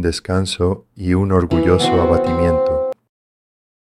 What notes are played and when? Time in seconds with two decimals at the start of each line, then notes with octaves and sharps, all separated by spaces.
1.51 E3
1.80 B3 C4 F#4
2.26 C4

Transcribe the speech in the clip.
descanso y un orgulloso abatimiento.